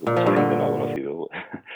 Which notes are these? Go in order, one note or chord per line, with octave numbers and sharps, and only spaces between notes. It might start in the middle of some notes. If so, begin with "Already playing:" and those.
A#2
F3
G2
D3